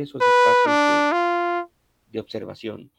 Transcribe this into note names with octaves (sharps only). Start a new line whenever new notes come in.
B4
D4
F4